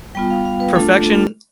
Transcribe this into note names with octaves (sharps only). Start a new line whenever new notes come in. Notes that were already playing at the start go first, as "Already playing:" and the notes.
G3 B3 F4 G5
F5
F5
B4
A3 D4 F4 A4
A4